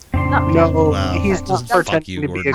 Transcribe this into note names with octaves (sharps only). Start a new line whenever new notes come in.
F2 A2 C#3 C4 D4 C6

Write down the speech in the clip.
not no, Wow. he's not Fuck pretending you, to be Gordon.